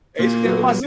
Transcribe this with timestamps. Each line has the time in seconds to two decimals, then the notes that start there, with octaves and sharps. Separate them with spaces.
0.18 A#2 A#3
0.44 F#3 B3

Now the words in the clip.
É isso que tem acontecido.